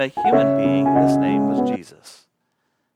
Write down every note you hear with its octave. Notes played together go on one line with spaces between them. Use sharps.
G#5
F#5
C#3 C#5 E5
C#3
G#5
C#3 D#5 F#5
G#3
B3